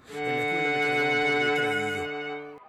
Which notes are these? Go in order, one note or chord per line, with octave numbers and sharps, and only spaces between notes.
D3 F#5